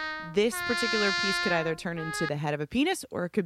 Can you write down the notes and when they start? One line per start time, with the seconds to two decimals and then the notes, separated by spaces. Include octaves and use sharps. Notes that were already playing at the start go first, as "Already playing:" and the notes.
Already playing: D#4
0.54 F4
1.98 G#4